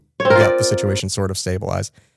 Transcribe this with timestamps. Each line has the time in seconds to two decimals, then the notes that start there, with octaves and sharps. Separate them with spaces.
0.20 C#5
0.25 C4
0.30 A#4
0.35 F4
0.41 D5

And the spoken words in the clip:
we got the situation sort of stabilized.